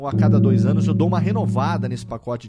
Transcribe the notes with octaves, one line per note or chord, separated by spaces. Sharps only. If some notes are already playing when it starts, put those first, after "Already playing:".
A2 F#3 G#3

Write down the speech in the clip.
ou a cada dois anos eu dou uma renovada nesse pacote